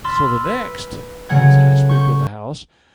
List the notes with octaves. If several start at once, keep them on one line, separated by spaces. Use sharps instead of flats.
B5 C6 E6 F6 A6
B4
C#3 F#3 A3 F#5 G#6
C#6 G6